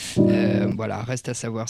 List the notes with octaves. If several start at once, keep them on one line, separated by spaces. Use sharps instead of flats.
A#2 G3 D#4